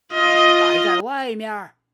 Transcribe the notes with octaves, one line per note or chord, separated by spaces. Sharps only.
F4 D#5